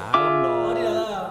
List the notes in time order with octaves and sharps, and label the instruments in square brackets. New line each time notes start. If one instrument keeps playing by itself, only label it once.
[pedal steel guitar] F4 G#4 E5 D6